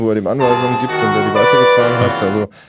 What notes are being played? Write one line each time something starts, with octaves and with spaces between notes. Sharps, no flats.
G2 C3 A#3 C4 G#4 A5
D#3 F#4
B4 D5
C#3 E3 A#3 C4 F4 F#4